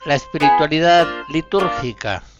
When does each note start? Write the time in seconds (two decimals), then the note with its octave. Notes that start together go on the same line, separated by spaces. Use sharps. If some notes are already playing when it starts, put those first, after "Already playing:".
Already playing: C5
0.40 B3 E4 G#4
0.98 A#3 D4 F4 C5
1.59 A#3 D4 F4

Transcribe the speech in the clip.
la espiritualidad litúrgica,